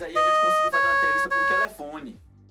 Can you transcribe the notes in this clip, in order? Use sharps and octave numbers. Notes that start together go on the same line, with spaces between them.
D#5
C#5
C#5